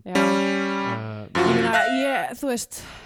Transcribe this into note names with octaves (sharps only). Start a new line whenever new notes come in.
G3 C#4
F#2 F3 F4 F#4
E5 F5 F#6 A#6